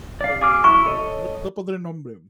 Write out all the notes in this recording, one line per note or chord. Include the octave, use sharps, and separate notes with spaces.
D5 F5
G#4 D6 F6
E4 C#6
A4 C#5 D#5